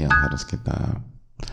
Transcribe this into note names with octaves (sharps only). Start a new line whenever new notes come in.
A5 D#6 F#6 G#6